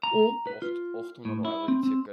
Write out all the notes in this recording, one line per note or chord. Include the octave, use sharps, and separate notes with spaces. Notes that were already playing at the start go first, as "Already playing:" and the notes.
A#5
B4
F4
A2
E4
C4
C4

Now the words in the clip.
Mhm. 800 Euro circa.